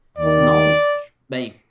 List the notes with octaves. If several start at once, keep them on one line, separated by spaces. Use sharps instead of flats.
D#2 D#3 D5